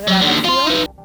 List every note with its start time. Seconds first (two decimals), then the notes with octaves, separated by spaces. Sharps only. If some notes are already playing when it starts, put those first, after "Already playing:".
0.08 F#3
0.22 D#2 D3
0.45 F4 C6
0.67 D#4 B4